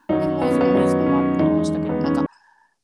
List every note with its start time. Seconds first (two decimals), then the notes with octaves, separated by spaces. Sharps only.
0.09 F#2 D#3 F#3 D#4
0.42 B3
0.51 C#4
0.61 B3
0.74 F#2 D#3 F#3 D#4
1.06 C#4
1.39 E2 D#3 G#3 D#4
1.89 B3
2.04 D#3 G#3 C#4